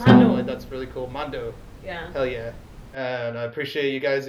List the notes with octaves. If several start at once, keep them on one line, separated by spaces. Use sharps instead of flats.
B2 G3 A3 B3 F#4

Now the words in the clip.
So I'm like, that's really cool, Mondo. yeah. Hell yeah. And I appreciate you guys.